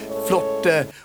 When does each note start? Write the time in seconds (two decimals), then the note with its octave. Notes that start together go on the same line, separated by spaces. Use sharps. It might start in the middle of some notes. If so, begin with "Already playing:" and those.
Already playing: A2 G#3 C#4
0.10 A4 C#5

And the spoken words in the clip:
flotte